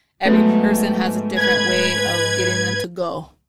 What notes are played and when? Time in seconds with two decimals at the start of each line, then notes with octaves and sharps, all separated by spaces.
0.25 G#2 F#3 A3 B3
1.36 B4 G#6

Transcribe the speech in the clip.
Every person has a different way of getting them to go,